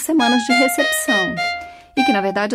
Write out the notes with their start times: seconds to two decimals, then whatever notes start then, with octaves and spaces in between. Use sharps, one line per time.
0.20 G#5
0.50 F5
0.79 D#5
1.08 D#5
1.38 F5
1.97 G5